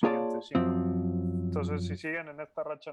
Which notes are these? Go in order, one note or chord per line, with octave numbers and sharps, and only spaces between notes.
A#3 F4 G#4 C#5 D5 A5
F#2 F3 C4